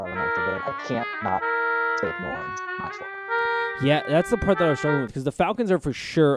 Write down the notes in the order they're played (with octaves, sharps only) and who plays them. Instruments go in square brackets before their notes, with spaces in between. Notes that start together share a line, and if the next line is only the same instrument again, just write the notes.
[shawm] F4
[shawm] E4 [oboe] A#4
[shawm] D4
C#4
D4
G#4
D#4
E4
[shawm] E4 [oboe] A#4
[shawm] F4
F#4
F#4
G#4
G4
[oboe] A#4
[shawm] G4 [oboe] A4
[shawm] G4
[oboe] A#4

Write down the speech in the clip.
I don't know what you're getting. I can't not take New Orleans minus four. Yeah, that's the part that I was struggling with because the Falcons are for sure